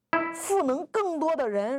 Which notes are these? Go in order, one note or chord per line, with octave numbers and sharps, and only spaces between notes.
E4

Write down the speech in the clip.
赋能更多的人？